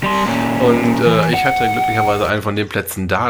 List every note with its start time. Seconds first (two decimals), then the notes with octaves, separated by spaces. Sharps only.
0.03 G3 C6
0.27 A#2 C#4
1.06 E3
1.34 F#5